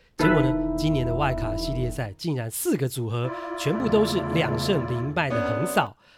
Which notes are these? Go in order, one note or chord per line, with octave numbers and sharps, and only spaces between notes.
E1 D#3 E4 A4 B4 E5
E4 F4 D5
E2 C#3 A3
F#2 C3 B3 C#4 D4